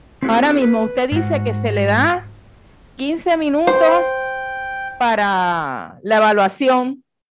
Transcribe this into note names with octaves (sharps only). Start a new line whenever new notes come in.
C4 C#4 E4 F#4 G#4 A4
B4
G#2 F#4
C5 G5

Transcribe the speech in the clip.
Ahora mismo usted dice que se le da 15 minutos para la evaluación.